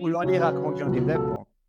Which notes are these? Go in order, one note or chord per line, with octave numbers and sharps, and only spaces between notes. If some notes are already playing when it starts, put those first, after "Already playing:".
C#3 F#3 C#4 C#5
B4
C#2 B2 F#3
A4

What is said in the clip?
הוא לא נראה כמו ג'וני דפ פה.